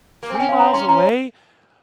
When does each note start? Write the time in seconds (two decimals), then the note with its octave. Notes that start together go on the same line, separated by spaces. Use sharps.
0.23 A#3
0.30 C4
0.35 G#5
0.40 C#4 G5
0.49 F5
0.59 C4 A#5
0.73 C#4 C6
0.88 C#4 A#5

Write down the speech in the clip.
three miles away,